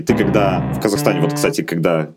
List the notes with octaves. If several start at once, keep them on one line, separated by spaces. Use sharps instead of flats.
D2 A2 G#3 B3
D2 C3 D#3 G3
D3